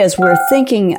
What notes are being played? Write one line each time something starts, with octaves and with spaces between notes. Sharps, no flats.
F#5 G5 F6 F#6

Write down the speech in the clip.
as we're thinking